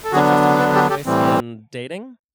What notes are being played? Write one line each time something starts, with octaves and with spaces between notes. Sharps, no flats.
A4
D3 F#3 B3 D4 F#4 G#4
A4 B4
G4 A4
G4 A4
A2 E3 G3 C4